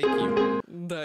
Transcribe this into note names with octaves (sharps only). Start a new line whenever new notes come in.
C4 G#4
A#3
G#3
A#3
C4 G#4